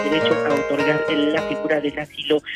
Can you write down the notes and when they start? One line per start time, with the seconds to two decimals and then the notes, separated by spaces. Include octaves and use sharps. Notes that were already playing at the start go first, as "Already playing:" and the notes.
Already playing: G#3 C5
0.12 A#4
0.21 A#2
0.31 C#5
0.50 G#3 C5
0.79 G#3 A#4
1.08 G#3
1.37 G#3